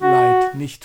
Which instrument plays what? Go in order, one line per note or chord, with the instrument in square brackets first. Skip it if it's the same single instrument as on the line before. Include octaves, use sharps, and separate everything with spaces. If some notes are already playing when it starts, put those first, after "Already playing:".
[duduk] F#4